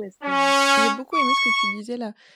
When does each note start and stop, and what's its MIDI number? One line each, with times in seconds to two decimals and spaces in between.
0.24 0.92 61
1.14 1.70 85